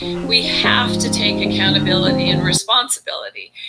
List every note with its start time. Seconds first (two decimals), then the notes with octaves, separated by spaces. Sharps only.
0.02 F3
0.23 C4
0.43 D#4
0.64 G#2
0.85 F3
1.05 C4
1.25 D#4
1.46 G#2
1.66 D3
1.87 F3
2.07 C4
2.27 D#2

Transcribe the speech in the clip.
We have to take accountability and responsibility.